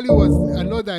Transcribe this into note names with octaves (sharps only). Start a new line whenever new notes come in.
D#2 D3 F3 A#3 D4